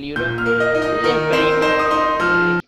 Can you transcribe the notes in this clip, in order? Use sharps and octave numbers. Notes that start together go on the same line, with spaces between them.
A#2 G6
F6
A#3
D#5
D#4
D#5
D#3 A#4
C4 C5
D#4 C5
D#6
D#4 C6
F3 F6